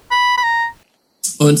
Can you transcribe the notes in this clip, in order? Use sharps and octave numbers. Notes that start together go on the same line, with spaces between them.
B5
B5
A#5